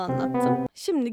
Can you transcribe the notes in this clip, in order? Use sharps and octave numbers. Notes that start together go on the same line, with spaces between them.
C3 C4
B3
C3